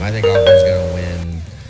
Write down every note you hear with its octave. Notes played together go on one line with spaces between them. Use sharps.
A#4
D5
C#5